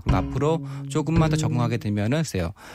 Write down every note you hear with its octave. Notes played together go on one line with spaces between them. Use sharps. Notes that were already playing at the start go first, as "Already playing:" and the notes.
C#3
D#3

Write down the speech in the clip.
그리고 앞으로 조금만 더 적응하게 되면은 글쎄요.